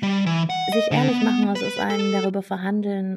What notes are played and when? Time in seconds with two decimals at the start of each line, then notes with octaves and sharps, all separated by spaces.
0.03 G3
0.26 E3
0.50 F#5
0.72 D#5
0.91 D3
1.08 B3
1.55 B4
1.90 A4